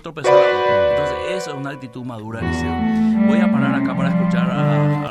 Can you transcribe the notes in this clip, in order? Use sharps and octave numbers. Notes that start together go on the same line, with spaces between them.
F#4 B4 C5 D5 F#5 B5
E2 F#4
A3
G3 A3
C3 C#4
F3 G3
D3